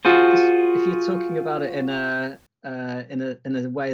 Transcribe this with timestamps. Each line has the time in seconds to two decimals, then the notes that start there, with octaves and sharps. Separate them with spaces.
0.05 F4 F#4 G#4 C5